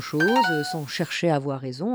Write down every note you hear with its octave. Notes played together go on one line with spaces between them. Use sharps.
G6
G5
A#5
F#5